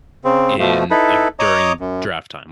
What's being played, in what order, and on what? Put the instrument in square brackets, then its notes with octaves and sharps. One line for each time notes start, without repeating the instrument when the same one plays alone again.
[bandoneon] C#3 C4
B2 F3 A3
D#4 E4 A4 B4
C#5 D#5 A#5 D6 D#6
F#2